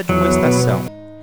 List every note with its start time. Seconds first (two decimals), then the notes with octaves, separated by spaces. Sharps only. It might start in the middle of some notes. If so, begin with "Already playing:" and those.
0.09 E2 F#3
0.27 B3
0.45 B2